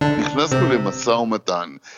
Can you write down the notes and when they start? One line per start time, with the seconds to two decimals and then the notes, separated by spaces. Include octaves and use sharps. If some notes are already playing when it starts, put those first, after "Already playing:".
0.01 D3 D4
0.52 C3 C4